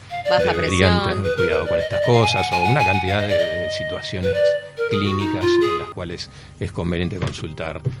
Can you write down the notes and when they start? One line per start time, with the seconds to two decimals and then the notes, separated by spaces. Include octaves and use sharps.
0.10 F5
0.24 D5
0.39 B4
0.53 G#4
0.66 F#4
0.81 G#4
0.95 F#4
1.09 G#4
1.23 B4
1.37 A#4
1.51 B4
1.65 D5
1.79 D#5
1.91 D5
2.01 D#5
2.12 F5
2.22 G#5
2.36 F#5
2.51 G#5
2.64 F#5
2.79 G#5
2.92 F#5
3.07 F5
3.18 D#5
3.29 D5
3.38 D#5
4.22 B4
4.34 D5
4.77 A#4
4.91 G#4
5.04 F#4
5.19 D#4
5.40 F4
5.60 G#4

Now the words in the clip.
Baja deberían presión. tener cuidado con estas cosas o una cantidad de, de situaciones clínicas en las cuales es conveniente consultar